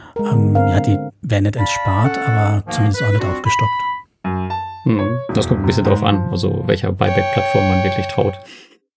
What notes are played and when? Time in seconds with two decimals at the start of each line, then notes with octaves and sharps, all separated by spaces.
0.16 G#3 A#4
0.32 D3 B3
0.55 C4 A#4 F5
1.58 D5 F5 A5 B5
2.03 C#4 A4 F#5
2.66 D2 G#2 D#3 F3 A#3
2.94 B4
3.19 G3 C4 D4 F4 F#4
3.46 B5
4.24 F#2
4.50 A5
4.99 C#5
5.29 E1
5.64 C3
5.85 G#2
6.12 F3
7.05 C#5 G5